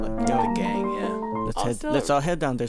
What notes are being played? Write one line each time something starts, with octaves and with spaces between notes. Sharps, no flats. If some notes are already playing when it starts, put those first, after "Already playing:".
Already playing: A2
A#3
F5
G5
A5
A#3 A#5
A#5
G3
C6
A3 C6
A#5
A2 C6